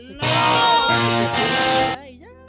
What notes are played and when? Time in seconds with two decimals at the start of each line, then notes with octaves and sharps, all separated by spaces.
0.23 B2 D#4
0.55 A#4
0.90 A#2
1.33 E2 C4